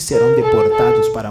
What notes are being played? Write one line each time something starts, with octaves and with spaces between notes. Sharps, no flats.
A#4
A4
A4